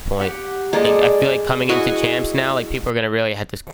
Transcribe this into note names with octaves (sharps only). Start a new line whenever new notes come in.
G4 F#5
G#3 A#3 A4 D5
E4 F#4 G#4 D#5 G#5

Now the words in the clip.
point. Like I feel like coming into champs now, like people are gonna really have to